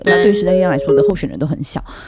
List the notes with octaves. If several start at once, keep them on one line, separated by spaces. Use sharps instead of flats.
G#4 A#6
C#5
G#4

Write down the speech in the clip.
对那对于时代力量来说的候选人都很小。